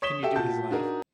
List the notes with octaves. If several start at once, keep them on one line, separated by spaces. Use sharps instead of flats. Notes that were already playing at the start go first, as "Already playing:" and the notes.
C#5 D#6 B6 E7 G7
F#4 G4 A4 E5 G5
A#2 F#4 A5 G6
D4 D#4 F#4 G#4 A#4